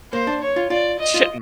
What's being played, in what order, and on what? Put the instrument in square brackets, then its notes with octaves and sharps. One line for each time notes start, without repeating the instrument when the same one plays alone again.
[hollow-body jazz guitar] A#3 [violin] C5
[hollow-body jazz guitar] D4
[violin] C#5
[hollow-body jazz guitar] F4
[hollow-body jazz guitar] F4 [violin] D5
[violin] D#5
[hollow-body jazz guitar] F4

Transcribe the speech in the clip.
shit in